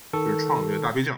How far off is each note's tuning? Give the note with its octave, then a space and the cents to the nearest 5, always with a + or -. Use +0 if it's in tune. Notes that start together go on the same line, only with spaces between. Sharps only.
D#3 +15 A4 +0 C#6 +0